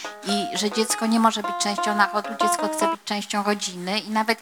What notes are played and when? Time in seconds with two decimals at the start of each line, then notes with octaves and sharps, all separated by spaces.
0.05 G#3
0.29 F5
0.55 F#3
0.71 B2
0.90 G#4
1.44 F4
1.78 F4
2.24 C#3
2.41 F4
2.59 D#4
2.81 E4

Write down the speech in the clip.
i że dziecko nie może być częścią narodu, dziecko chce być częścią rodziny i nawet